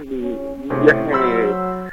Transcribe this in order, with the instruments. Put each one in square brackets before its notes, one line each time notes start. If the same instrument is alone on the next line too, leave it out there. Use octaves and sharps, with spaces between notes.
[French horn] C#4
[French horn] A2 [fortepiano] C3 C#4 G#4
[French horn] F#3 [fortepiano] C5 B5 E6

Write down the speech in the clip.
mi, un viaje